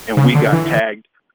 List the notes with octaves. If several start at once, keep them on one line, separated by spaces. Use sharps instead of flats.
C#3
D3
E3